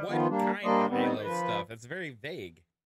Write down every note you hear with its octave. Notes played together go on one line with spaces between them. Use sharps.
D#3 F3 B3 F4
G3 A#3 D4
G3 A#3 D4 C5 D5 D#5
D#3 G3 B3 C4
F3 B4